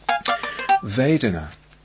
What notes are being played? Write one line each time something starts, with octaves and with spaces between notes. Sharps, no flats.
F5 G#5
D5 F5
D5
C5
G4